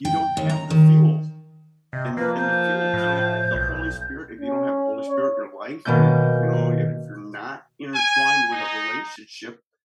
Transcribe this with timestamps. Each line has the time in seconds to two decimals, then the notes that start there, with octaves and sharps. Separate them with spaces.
0.05 G5
0.37 D#2
0.49 A#5
0.70 D#3
1.93 C3 D#5
2.17 F3 A#3 B4
2.38 G6
2.94 A2
3.55 B1
4.40 C#4
5.06 C#5
5.85 B2 D#3 A#3 C#4 G6
7.94 G#5
8.51 D#4